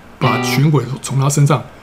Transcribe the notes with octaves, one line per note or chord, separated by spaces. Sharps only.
B2 G4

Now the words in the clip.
把群鬼从他身上